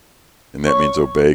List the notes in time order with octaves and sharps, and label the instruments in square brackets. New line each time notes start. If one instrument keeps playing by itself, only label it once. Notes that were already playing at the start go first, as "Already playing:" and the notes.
[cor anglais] C#5